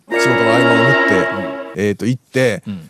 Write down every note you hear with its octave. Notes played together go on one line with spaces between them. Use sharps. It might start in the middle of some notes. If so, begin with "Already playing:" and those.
C#4 E4 F4 A#4 C#5 D5 A#5 C#7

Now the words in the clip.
仕事の合間を縫ってえっと行って